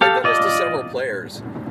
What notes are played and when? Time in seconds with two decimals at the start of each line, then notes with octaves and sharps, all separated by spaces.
0.01 G4 A4 F5
0.24 F4 D5 D#5